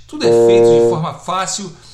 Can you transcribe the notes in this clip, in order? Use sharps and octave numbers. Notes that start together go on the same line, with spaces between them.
A#2